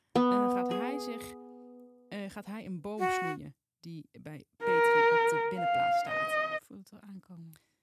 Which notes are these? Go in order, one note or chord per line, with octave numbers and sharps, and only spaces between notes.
B3
G#4
F#4
A#4
F5
D#5